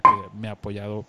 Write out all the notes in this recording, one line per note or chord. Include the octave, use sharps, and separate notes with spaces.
C6